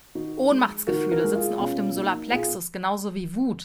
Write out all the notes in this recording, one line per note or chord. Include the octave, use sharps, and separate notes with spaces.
D#3 D#4 F#4
G#3
D#3 F#4 A#4
F#4 A#4
G#3
F4 G#4
B2 C#4 F4
A#3 D#4 F#4
B2 F4 G#4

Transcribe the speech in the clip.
Ohnmachtsgefühle sitzen oft im Solarplexus, genauso wie Wut.